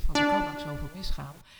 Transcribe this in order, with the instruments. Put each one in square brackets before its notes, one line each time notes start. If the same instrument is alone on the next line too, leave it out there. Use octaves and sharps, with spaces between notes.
[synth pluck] D4